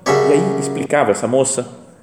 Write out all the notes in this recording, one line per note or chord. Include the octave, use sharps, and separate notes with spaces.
F#2 C#3 G3 C#5 E5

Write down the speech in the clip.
e aí explicava essa moça,